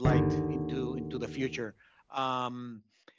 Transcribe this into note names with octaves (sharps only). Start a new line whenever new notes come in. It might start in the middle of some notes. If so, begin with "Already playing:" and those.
G1 D#2 D3